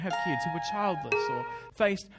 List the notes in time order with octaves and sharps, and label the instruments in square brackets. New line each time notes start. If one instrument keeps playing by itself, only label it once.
[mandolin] F5 A#5 [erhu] G#5
[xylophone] G#4 [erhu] A#4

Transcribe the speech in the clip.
have kids, who were childless or faced